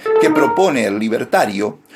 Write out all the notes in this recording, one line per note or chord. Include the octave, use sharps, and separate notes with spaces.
A4
A4
D#4
A#4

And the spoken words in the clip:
que propone el libertario,